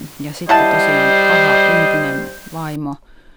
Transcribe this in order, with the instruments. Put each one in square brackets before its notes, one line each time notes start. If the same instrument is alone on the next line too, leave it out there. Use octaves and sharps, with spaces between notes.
[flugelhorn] G3 [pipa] E4 F#5 A5 [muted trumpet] C5 [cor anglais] D#5